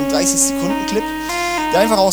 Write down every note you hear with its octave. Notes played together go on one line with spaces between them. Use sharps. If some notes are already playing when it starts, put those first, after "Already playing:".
Already playing: C#4
C#4
D#4
D#4
F4
D#4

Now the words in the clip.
einen 30-Sekunden-Clip, der einfach auch